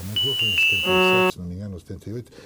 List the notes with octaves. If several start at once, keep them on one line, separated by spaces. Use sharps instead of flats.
F#7
F7
E7
F7
F#3